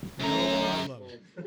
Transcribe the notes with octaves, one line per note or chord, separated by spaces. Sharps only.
F#2 A3 C#4 A#5